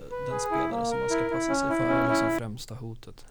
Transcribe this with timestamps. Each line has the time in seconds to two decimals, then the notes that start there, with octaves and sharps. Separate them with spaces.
0.11 B4
0.31 G#4
0.51 E4
0.71 A#3
0.90 A#4
1.10 E4
1.30 E4
1.49 C#4
1.70 E4
1.89 C#4
2.09 E4